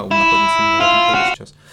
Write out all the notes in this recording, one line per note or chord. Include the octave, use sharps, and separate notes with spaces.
E4
F4
F#4